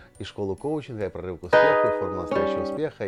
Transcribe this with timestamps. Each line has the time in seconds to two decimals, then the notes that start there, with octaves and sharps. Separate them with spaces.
1.53 D#4 G#4 B4 D#5
2.31 G3 C#4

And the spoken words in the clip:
и школу коучинга, и прорыв к успеху, и формула настоящего успеха,